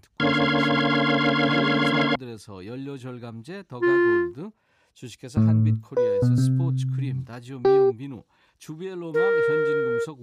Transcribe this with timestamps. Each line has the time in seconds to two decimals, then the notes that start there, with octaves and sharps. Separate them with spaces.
0.20 D3 A#3 C#4 F5 C6 G#6
3.82 F4
5.37 A2
5.97 B4
6.22 B2
6.38 C3
7.65 G4
9.14 A#4